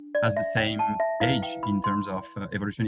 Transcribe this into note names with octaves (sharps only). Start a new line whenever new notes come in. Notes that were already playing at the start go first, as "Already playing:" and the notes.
Already playing: D4
D5
E5
G5
A5
E5
E4 B4 F5
G5
B5
C6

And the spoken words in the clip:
has the same age in terms of uh, evolution.